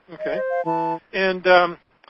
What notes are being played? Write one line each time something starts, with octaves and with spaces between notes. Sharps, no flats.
D#5
C5
F5
E3 A5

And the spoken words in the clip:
Okay. And um,